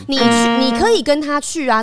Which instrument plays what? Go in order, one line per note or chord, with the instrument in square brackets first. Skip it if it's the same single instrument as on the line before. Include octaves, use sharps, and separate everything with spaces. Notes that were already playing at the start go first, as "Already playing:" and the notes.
[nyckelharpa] A#3